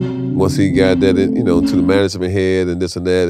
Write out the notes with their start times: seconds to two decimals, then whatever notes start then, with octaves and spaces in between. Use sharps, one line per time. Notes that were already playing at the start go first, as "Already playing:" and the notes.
Already playing: C3 F#3
0.29 D3
0.70 C4
1.11 A3
1.51 C#4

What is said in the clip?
once he got that, in, you know, to the management head and this and that,